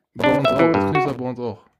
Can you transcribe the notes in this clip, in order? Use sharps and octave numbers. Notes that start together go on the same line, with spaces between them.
D4
E5
E3
G2
F#4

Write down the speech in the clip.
Bei uns auch. Es knistert bei uns auch.